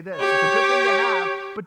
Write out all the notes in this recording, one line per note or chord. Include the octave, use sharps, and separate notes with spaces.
G4 C#5